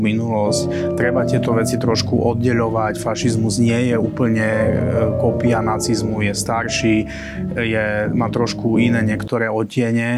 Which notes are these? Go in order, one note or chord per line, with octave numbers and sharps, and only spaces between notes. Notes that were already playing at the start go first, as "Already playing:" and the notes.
Already playing: G2 D#3 G3 C4
F2 C#3 F3 A#3 D5
D5
E1 E2 B2 G3 E5
D#5
E5
D#5
G1 G2 D3 G3 C4 D#5
A1 A2 F3 A#3 D#5
A1 G2 D3 F#3
F#2 D#3 G#3 D5
C5
F#1 E2 B2 C#5
D#5
D5
C#5
D2 C#3 F3 A#3 A#4
A4
G#4
A4
G#1 G2 E3 A#4
C#2 C#3 E3 E5
F#2 D3 F#3
A1 G#2 D#3 G3
G#1 G2 E3 A3 C4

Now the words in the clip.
minulosť. Treba tieto veci trošku oddeľovať. Fašizmus nie je úplne e, kopia nacizmu, je starší, je, má trošku iné niektoré otiene.